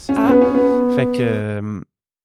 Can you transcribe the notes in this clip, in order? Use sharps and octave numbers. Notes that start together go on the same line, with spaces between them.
C#4
B3
C#4
B3